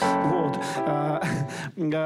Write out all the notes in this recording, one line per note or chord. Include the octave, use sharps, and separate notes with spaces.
F#1 C#4 A4 C#5 G5 B5
E4 G4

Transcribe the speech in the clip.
Вот. А, а,